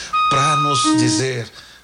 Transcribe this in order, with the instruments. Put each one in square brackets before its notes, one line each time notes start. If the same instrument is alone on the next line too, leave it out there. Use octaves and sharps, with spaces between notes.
[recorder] D#6
[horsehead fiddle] D#4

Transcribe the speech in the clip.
para nos dizer